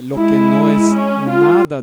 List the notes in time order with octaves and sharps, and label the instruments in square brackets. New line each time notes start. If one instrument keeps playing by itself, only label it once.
[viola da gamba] G#3 [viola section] E4
[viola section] C#4
F4